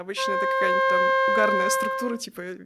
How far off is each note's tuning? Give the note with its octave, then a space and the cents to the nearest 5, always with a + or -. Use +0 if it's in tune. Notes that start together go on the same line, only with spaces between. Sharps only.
C5 +25